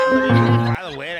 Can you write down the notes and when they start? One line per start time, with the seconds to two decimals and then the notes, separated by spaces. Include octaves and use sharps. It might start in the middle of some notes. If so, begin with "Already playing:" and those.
Already playing: C5
0.12 C4
0.29 A#2
0.48 A#2